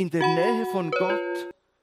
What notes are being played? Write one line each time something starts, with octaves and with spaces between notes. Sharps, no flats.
F#4 F#5 B5
B4 C#5
F4